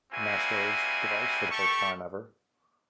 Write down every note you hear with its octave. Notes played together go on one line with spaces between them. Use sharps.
G3 A#3 C4 E4 F#4 G#5
A3 G4 A4 C#6